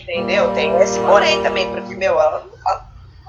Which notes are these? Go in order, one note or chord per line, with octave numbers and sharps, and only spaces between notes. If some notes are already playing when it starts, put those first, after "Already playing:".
A#2 G3